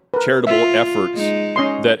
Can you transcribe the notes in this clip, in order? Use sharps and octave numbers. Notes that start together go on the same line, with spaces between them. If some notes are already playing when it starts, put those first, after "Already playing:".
A#4 B4
F4 E5
G#3 D#4
C#4 D#5 C6